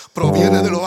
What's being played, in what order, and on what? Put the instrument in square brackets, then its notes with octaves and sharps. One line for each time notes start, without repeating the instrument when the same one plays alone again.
[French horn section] G2 [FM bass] D3
[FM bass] F3
F#3